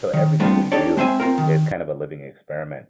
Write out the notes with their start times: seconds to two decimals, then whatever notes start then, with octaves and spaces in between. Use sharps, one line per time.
0.13 D#3
0.40 G3 A3 B3 C4 D4 F4
0.72 D4 D#4 G4 A4 C#5 D5
0.97 G#3 C4 C5 E5 G#5
1.20 C4 F4 A#4
1.38 D#3